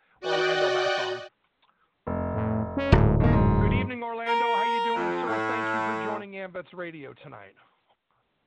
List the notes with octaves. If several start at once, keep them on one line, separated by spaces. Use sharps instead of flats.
F#4 D5 D#5 F#5 G5
F1
A2
C#4
D1 G#2
F#2 B2 D#3 A#3
G#2
A#4
F2
A2